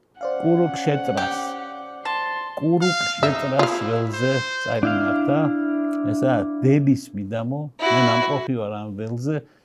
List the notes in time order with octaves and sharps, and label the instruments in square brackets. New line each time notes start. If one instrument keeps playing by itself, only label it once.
[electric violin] C#4 F#5 [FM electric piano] C5 D5 F5
[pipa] G4
[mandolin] A5 [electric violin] C6
[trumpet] F5
[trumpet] D#4 [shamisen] E5
[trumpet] E4 [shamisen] F4 F5
[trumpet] C5
[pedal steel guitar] D4 E4 F5
[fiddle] E4 F#4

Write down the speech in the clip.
კურუკშეტრას. კურუკშეტრას ველზე წარიმართა. ესა დედის მიდამო. მე ნამყოფი ვარ ამ ველზე.